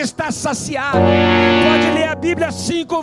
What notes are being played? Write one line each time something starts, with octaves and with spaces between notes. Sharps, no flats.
F#2 A#2 F#3 C#4 D4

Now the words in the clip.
estar saciado, pode ler a Bíblia cinco